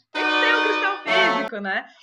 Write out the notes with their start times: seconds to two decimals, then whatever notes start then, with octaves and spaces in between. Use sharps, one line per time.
0.15 D#4 F#4 B4 D5 D#5
1.07 F3 F#3 A3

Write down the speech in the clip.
Tem que ter o cristal físico, né?